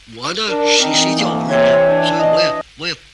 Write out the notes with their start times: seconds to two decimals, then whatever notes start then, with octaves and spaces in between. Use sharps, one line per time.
0.49 D4 A#4
0.80 E3 C4 D#4
1.18 D2 A#3
1.50 C3 C#5
1.87 D4
2.19 D#5